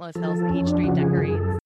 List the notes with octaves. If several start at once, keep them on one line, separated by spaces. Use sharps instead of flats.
F3 A4
F2 C#4
D4
C#3 F3 F#4
G#4
F#2 G#4
A4